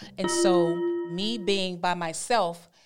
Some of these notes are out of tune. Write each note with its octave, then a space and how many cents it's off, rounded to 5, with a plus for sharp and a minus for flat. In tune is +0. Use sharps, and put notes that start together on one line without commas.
F4 -20